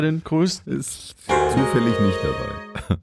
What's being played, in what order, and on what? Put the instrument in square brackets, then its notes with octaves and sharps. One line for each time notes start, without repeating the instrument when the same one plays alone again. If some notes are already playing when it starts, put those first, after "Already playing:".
[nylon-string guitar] D2 [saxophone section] G#2 [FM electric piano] A3 A#4 C5 [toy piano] F#4 G4 G#5
[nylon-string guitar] G#3 [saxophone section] D#4 C#5 D#5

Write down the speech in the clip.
den größten. Ist zufällig nicht dabei.